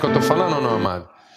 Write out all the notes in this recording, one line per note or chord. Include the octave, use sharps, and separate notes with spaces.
C3 A3 C4 A4
A4
F3 C4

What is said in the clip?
que eu estou falando ou não, amado?